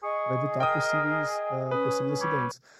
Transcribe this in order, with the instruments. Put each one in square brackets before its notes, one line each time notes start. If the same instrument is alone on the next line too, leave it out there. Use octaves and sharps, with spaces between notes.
[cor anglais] G#4 [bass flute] D#5 [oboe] C#6
[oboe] A#4 [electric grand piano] G5 D#6
[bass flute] C#4 [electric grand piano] B4 [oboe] D#6
[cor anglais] G3 [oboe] C#5